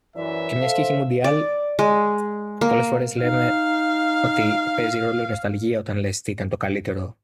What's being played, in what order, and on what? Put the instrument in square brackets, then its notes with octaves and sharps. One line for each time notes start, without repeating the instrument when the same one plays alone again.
[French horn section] F#2 E3 [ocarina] D5 [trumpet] E5
[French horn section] A4 C5 [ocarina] F5
[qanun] D5
G#3
A#3
[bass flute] D#4 [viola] F5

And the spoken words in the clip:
Και μιας και έχει Μουντιάλ, πολλές φορές λέμε ότι παίζει ρόλο η νοσταλγία όταν λες τι ήταν το καλύτερο.